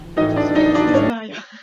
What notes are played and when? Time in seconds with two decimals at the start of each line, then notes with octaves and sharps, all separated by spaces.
0.17 E3 D#4 D#5
0.20 A2
0.36 D4 D5
0.55 D#4 D#5
0.75 D4 D5
0.93 A2 C#4 C#5